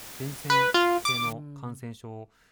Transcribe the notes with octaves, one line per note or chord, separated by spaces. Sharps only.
B4
F4
D6